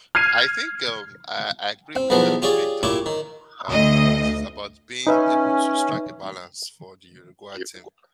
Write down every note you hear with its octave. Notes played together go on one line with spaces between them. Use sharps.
F6 G#6 C7 D#7
C4
B1 E2 E3 F3 B3 C5
F4 G4 G#4 C#5 D5
A#2 E4 G4 C#5 D6
D#3
D2 D#5
C#4 D#4 B4 E5